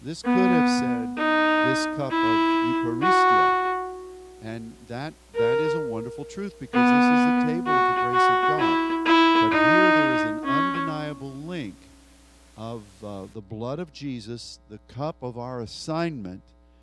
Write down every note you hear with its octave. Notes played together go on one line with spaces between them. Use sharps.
B3
D#4
E4
F#4
A#4
B3
F#4
F#4
E4
E4
D#4
C#4